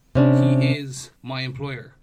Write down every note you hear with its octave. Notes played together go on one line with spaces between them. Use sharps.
C3 C#4 D4